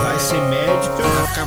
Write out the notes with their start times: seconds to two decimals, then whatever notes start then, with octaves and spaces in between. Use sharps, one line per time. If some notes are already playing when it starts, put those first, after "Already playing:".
Already playing: C#3 F3 G#3 C#4 G#4 D#5
0.30 C3
0.67 C#3 C4 D#4 A#4
1.04 D#3